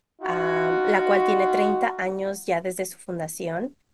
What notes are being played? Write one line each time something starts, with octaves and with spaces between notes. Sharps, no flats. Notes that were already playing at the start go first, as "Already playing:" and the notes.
D#4 F4 F#4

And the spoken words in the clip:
la cual tiene 30 años ya desde su fundación